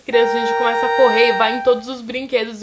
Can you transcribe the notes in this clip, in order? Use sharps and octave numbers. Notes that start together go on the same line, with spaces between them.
A#4 G5 A#5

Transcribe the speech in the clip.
crianças, a gente começa a correr e vai em todos os brinquedos,